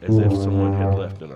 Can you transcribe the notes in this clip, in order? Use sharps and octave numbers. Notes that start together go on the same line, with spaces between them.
A2
G#2
G2